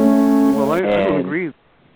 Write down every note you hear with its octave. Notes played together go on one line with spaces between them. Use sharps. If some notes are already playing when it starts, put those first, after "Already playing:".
Already playing: A3 C#4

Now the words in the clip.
well, I, I don't agree.